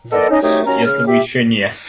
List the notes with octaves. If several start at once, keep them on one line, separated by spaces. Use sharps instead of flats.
B3 A4 A#4 D5 D#5
C#4 D#4 D#5
C2 F#2 A3 D#4 G4 C#5
D#2 F#3 C#4 A#5
C#3 F6
G4 E5